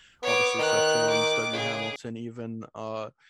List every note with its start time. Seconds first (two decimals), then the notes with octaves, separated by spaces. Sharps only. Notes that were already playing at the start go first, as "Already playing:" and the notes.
0.22 B3 C#5 D6
0.59 D#3 F#6
1.10 D6
1.53 C#3 G#4